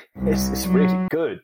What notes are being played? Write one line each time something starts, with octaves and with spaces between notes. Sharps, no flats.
C2
F#3